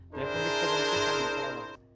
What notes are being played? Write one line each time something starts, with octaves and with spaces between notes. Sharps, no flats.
D4 E4 G#4 A#4 C5